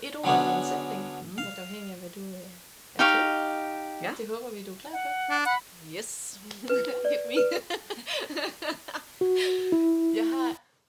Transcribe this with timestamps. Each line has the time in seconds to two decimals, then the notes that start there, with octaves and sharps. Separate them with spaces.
0.24 D3 F#3 G#3 B3 C#4 D4
1.38 F5
2.99 D#4 G4 F5 C#6
4.93 F#5
5.30 D4
5.46 F#5 B5
6.69 B4
7.05 D5
7.37 B4
9.21 F#4
9.72 E4